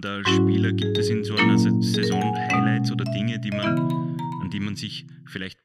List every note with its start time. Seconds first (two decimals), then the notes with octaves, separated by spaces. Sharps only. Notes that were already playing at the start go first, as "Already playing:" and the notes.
0.25 G#2 F#3 C#4 E4 F#4
0.82 G#4
0.95 G#4
1.37 A#2 F#3 A#3 C#4 E4 A#4
1.94 G#4
2.03 A#4
2.12 F#5
2.21 G#5
2.36 F#5
2.50 B2 G#3 C#4 F#5
3.06 E5
3.52 D#5
3.63 C#3 E3 B3 E4 E5
3.77 B5
3.90 B5
4.19 A#5
4.32 B5